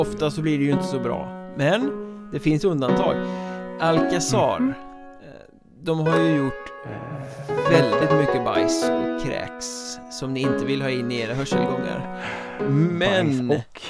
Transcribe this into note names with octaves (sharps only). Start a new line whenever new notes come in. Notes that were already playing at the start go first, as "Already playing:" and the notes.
Already playing: G#3
F#3
G#3
F#3 B3
E4
C#4 F#4
B4
G#4 C#5
G#4
B4
C#5
B4 E5
G#4 C#5
G#4 C#5
F#4 B4
E4 G#4
B3 E4
G#3 C#4
F#3 B3
G#3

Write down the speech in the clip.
ofta ja. så blir det ju inte så bra. Men det finns undantag. Alcazar Mhm. eh, De har ju gjort Eh, väldigt mycket bajs och kräks Som ni inte vill ha in i era hörselgångar. Men